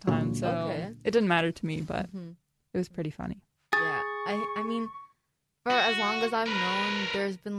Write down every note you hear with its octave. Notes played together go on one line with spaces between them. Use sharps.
C#2 A#2 D3 F#3
G#4 C#6 A6
F#4
A#4 B4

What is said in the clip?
time, so Okay. it didn't matter to me, but Mhm. it was pretty funny. Yeah, I I mean, for as long as I've known, there's been